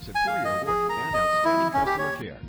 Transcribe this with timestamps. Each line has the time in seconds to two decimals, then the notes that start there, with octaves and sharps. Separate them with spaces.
0.15 G#5
0.27 F5
0.45 D#5
0.67 G#4
0.89 A#5
1.13 D#5
1.45 E4
1.74 C#4
1.86 G4
1.99 C#5